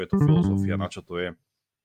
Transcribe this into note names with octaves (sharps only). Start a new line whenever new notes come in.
G3
D3
D#3
F3
G2